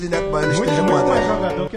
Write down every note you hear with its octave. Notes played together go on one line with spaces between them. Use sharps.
G3
B4
D4
F#3
A#5
D3